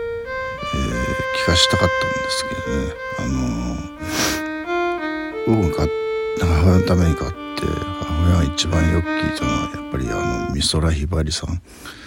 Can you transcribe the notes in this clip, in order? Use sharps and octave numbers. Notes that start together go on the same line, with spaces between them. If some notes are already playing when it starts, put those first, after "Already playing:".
Already playing: A#4
C5
D5
C5
A#4
C5
D4
D#4
F4
D#4
A4
A#4
G4
D4
D#4
D#4
D4
D4
F4